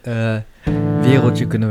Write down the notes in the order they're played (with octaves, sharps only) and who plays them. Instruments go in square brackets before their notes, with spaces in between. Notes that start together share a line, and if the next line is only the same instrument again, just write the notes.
[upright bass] A2 [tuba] D3 [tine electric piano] E3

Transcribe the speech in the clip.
eh, wereldje kunnen